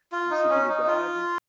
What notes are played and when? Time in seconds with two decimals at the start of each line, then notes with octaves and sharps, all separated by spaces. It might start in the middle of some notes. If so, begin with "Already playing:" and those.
0.12 F4
0.31 D#4
0.49 C#4
0.68 D#4
0.87 F4